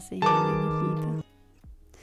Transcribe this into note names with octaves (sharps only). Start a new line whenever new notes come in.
D#3 G#4 A#4 B4 A5 D6